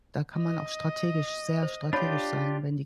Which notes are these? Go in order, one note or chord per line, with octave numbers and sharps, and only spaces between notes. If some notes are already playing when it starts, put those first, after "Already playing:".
D#5
C5
D4 F4 G4 C#5 B5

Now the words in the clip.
Da kann man auch strategisch, sehr strategisch sein, wenn die